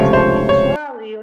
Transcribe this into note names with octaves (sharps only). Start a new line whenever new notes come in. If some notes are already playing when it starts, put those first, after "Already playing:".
Already playing: C#2 C3 F3 A3 C#5
C5
C#5